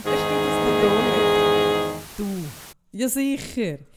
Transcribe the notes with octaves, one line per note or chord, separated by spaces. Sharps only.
E2 G#2 D#3 G#4